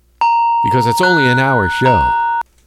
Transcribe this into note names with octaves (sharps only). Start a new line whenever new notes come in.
A#5
F#6
A#5